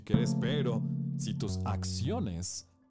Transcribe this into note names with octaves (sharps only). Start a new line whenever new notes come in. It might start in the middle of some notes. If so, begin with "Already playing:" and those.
C#3 F3 A3 A#3
F#2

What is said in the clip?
que eres, pero si tus acciones